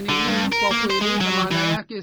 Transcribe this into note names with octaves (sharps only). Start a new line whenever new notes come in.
D3
G2
A#4
A#3
C5
G#3
F#3
E3